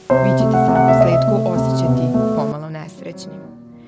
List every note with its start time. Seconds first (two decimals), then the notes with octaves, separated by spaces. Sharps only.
0.10 C3 C5
0.40 A3
0.54 F#5
0.68 C3
0.75 F#5
0.88 E5
0.98 C3 D#5
1.12 E5
1.27 A3
1.56 C3
1.85 B2
2.14 A3